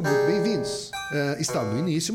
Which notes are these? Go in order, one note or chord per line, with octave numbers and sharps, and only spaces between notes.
G3 D#4 G#4
G5 D6 D#6
B2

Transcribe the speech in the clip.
muito bem-vindos. É, está no início,